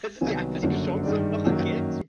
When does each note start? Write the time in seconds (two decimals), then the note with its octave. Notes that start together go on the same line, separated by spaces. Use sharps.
0.21 C2 C3 D#3 F#3 B3 G#5
0.62 G1 F#2 D3 F#3 A#3
1.03 G2 D#3 G#3 D5
1.45 F#2 D#3 F#3 A#3